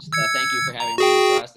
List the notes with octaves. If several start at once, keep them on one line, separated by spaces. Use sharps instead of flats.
E6 G#6 C#7
A#5
F#4 G#4 G5